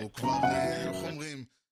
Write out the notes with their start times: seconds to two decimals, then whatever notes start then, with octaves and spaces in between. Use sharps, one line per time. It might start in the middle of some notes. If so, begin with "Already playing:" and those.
0.22 F#1 A#5
0.33 G#5
0.43 F#1 F#5
0.53 E5
0.64 E3
0.84 F#2